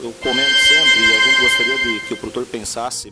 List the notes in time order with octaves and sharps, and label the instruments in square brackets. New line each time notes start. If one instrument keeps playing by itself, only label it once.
[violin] C6 G6